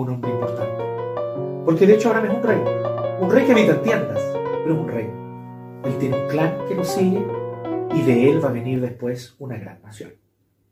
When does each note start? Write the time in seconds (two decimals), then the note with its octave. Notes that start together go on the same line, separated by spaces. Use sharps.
0.23 A#2 F#3 B4
0.42 D5
0.61 C#5
0.79 A#4
0.98 B4
1.17 D5
1.35 C#3 F#3
1.92 C#5
2.10 B4
2.29 C#5
2.47 A#2 F#3 B4
2.66 C#5
2.85 D5
2.98 D5
3.04 C#5
3.22 B4
3.41 A#4
3.54 D5
3.59 C#3 F#3 C#5
3.88 D5
4.16 C#5
4.35 A#4
4.45 B4
4.53 A#4
4.72 B2 F#3
5.84 C#3 F#3 C#5
6.12 C#5
6.40 C#5
6.59 B4
6.78 C#5
6.88 G4
6.97 A#2 F#3 F#4
7.16 A#4
7.29 A#4
7.34 B4
7.53 B4
7.65 E4
7.71 F#4
7.90 E4
8.09 A#2 F#3 F#4
8.28 B4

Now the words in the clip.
un hombre importante. Porque de hecho Abraham es un rey, un rey que habita en tiendas, pero es un rey. Él tiene un clan que lo sigue y de él va a venir después una gran nación.